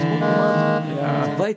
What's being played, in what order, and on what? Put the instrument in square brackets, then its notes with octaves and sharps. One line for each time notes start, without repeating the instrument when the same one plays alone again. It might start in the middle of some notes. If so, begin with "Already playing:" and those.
Already playing: [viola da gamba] D3 E3
[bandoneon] G#3 A#3
[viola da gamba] D#3
[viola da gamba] D3 [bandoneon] A#3
[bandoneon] A3
G#3